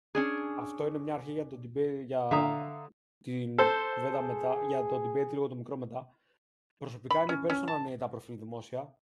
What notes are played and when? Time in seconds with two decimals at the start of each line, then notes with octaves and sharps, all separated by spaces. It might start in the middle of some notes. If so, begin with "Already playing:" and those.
0.15 C#4 D4 G#4
2.31 D3 E5 F5 A#5 D#6
3.58 A4 C5
4.12 G#4
7.11 B5
7.29 C#4
7.50 C#4
7.68 A5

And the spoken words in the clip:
αυτό είναι μια αρχή για το debate, για την κουβέντα μετά, για το debate λίγο το μικρό μετά. Προσωπικά είμαι υπέρ στο να είναι τα προφίλ δημόσια.